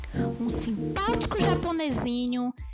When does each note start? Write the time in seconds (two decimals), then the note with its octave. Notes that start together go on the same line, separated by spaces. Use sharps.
0.14 C#2 C#3 F#3 A#3
0.45 D#2 D#3 A#3 F4 A4
0.76 D#2 D#3 A#3 F4 A4
1.07 D#2 D#3 A#3 F4 A4
1.39 D#2 D#3 A#3 F4 A4